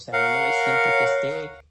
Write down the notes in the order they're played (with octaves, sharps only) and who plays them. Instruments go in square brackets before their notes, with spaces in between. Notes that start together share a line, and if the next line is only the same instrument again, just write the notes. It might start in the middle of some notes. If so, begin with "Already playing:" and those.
[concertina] A#4 F5 F#5 [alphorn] C#5